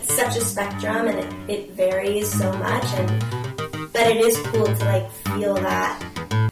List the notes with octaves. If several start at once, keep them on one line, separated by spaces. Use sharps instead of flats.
D3
G#2
G2
F#2
G2
E2
F2
F#2
F2
F#2
G2
G#2
G2
A2
A#2
B2
G#2
A2
A#2
B2
C3
D#3
D#3
E3
D3
C3
A#2
A2
A2
G2
F#2
F#2
F2
E2
A2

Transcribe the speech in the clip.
such a spectrum and it, it varies so much and but it is cool to like feel that